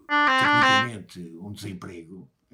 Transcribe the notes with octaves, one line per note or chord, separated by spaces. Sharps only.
D4
C4
D4
C4